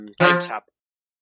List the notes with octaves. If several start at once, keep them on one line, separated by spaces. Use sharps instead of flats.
F3